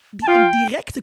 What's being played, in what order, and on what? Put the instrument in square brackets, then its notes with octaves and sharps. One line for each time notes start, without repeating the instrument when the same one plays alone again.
[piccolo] A5
[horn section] F4 [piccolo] G5